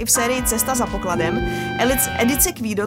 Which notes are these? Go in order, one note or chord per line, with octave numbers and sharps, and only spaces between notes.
D2 B4 C6 D#6 G6
F2 B2 F3 G5
F#3 F#4